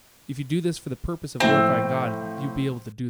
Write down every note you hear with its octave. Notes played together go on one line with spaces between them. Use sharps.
A2 F3 C4 E5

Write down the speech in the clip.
If you do this for the purpose of glorifying God, you'll be able to do